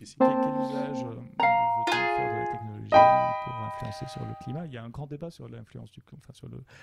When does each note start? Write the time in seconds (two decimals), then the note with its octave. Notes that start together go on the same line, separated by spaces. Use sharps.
0.20 A#3 C4 C5 G5 A5
1.40 F5 A#5
1.87 F4 G#4
2.92 D#5 G5 B5